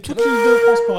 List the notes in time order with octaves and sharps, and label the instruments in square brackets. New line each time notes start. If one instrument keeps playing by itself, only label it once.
[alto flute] A#4